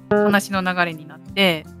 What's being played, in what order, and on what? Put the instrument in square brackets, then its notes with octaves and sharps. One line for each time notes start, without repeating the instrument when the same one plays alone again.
[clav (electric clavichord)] G#3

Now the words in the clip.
話の流れになって。